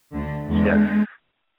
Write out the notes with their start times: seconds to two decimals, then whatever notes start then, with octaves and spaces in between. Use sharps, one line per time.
0.13 D2 D3 A3
0.48 E2 D3 G#3